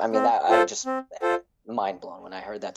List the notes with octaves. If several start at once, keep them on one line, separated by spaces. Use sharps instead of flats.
C4
F4 A4 C5
C4
F4 A4 C5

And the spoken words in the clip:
I mean, that I would just mind blown when I heard that.